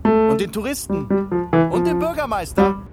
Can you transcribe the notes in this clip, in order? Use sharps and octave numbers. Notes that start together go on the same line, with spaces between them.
A3
G3
G3
F3
E3
F3
G3